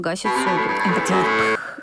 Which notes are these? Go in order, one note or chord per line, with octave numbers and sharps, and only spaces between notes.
B2
C3
B2
A2
G2
G2
A2
E2
F#2
A2